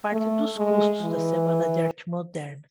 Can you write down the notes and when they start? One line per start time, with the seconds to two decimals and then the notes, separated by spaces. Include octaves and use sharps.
0.12 A3
0.57 G#3
1.01 E3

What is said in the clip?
parte dos custos da Semana de Arte Moderna.